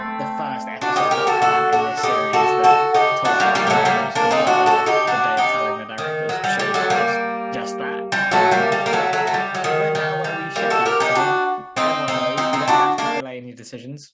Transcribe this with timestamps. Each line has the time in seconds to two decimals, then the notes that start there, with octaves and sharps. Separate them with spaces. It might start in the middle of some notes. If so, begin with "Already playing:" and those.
Already playing: A3 C4
0.81 D4 F#4
0.96 D#4 G4
1.11 G4 A#4
1.27 F#4 A4
1.42 F#4 A4
1.72 D4 F#4
1.97 A4
2.03 D#4 G4
2.33 F#4 A4
2.64 F#4 A4
2.94 D#4 G4
3.25 D4 F#4
3.40 G3 A#3
3.55 G3 A#3
3.67 A#3
3.70 F#3 A3
3.85 G3 A#3
4.15 A#3 D4
4.31 C4 D#4
4.47 D4 F#4
4.66 F#4 A4
4.86 D#4 G4
5.07 D4 F#4
5.37 D#4 G4
5.98 D#3
6.29 F#3
6.44 G3
6.59 G3
6.74 F#3 A3
6.90 G3 A#3
8.12 G3
8.31 F#3 A3
8.51 G3 A#3
8.72 G3
8.86 A#3
8.93 F#3 A3
9.13 F#3 A3
9.27 A3
9.34 G3
9.54 F#3
9.64 D#3
9.95 D#3
10.24 G3
10.56 G3 A#3
10.70 F#4 A4
10.86 G4 A#4
11.00 D#4 G4
11.15 D4 F#4
11.76 C4 D#4
12.08 C4 D#4
12.37 C4 D#4
12.53 C4 D#4
12.68 D4 F#4
12.98 A#3 D4